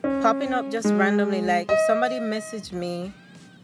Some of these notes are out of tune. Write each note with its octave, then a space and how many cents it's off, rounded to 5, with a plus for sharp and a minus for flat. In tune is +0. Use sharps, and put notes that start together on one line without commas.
C#4 -25
G#3 -5
D#5 +30